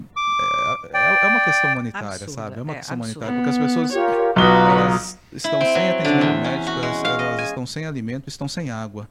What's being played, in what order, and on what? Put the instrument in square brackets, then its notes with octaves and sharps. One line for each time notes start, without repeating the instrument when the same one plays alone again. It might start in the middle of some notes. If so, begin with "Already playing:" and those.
[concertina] D6
D5 G5
[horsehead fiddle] B3
[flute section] F4 G4 A#4 [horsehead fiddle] C#5
[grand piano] B1 G7 [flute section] F4 A#5 D#6 [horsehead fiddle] F#4 B4
[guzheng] E4
C4
F#3
D3
E2
C#4
F#4
G#3
F5
D#5
G#5